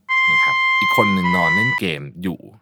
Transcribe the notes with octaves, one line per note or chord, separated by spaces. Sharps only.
C6
B5